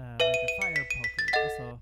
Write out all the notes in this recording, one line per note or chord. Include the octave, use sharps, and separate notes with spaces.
B4 E5 D#7
D#7
D#7
C#7
B6
D#7
B6
A6
B6
A4 D#5 F#5 A6